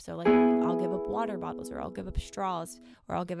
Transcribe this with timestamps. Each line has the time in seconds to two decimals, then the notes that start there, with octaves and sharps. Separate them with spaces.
0.25 B3 E4 G#4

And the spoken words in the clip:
So, like, I'll give up water bottles, or I'll give up straws, or I'll give